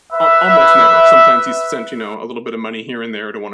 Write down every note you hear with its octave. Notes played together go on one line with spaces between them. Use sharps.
B4 E5